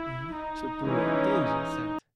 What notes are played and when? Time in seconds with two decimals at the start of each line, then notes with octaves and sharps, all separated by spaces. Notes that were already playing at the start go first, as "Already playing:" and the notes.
Already playing: E4
0.34 D#4
0.84 E3 G#3 C#4